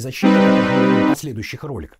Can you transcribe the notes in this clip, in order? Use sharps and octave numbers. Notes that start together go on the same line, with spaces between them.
G3 C4 D#4 B4